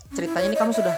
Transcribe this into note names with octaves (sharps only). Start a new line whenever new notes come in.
C#4
E4
C#5
D#5
E5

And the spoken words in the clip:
ceritanya nih kamu sudah